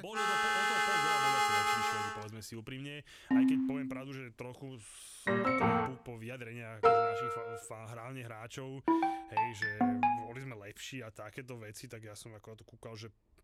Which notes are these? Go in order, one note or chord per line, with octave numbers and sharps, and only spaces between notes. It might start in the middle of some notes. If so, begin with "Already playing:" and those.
A3 G#4
C4
A#2 G3 A#6
C4 E6 C#7
F2 A2 A#3
A#4 F5 E6
E4
G5
A5
A6
B3
G#5